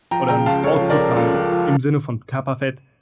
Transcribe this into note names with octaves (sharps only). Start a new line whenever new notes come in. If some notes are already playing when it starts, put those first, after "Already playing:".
F3 G5 A#5
C#3 G5 A#5
C#2 F5 A5
C#2 A4 C#5
F3
A#4 D5
C#3
C#2 F4 A4
C#2
F3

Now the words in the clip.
Oder einen Output haben im Sinne von Körperfett,